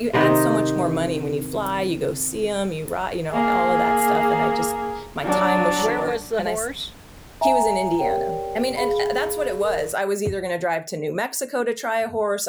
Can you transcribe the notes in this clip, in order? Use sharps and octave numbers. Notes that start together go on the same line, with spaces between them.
C3 D#3 D#4
A#3 G#4
F#3 D4
E5 G#5 A#5
G4 A#4 C#5 D5 G5
G#4 F5 B5
A#4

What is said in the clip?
You add so much more money when you fly. You go see him. You ride. You know, all of that stuff. And I just my time was short. Where was the and I- horse? he was in Indiana. I mean, and that's what it was. I was either going to drive to New Mexico to try a horse.